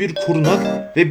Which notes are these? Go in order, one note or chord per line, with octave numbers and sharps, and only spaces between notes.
D5
C3 E3 G3 A#3 C#4 C#5
D#5